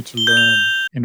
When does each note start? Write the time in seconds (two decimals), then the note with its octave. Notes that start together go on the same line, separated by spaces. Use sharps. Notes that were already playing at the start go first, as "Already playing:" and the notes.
0.17 G7
0.27 G6
0.37 F7